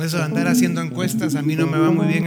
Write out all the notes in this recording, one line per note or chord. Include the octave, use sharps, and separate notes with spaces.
D#3
C#3
A3 C#4
D#3 B3
B2
C#3 G#3
A3
D#4
C#4
D#4
C#3 E4
D#3 E4
F#3
G#3